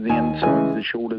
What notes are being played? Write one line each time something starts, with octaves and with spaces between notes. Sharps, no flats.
D#2 G#5
C#3 E3 G#3 G#5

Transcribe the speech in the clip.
the insides, the shorter